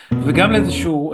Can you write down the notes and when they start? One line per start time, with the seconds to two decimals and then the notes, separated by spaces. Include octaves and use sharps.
0.11 B2 A#3
0.33 E2 C#4
0.56 E2 C#4